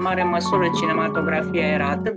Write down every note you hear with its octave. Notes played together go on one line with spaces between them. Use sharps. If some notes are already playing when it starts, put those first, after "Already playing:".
Already playing: F#2 C#6
F#2
A5
F#2
C#6
D3 B5
G#3 D6
C#6
G#3
F#2 F6
F#2
F#2
F#2